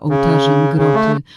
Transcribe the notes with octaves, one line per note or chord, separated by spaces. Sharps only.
C#3
C#3
A3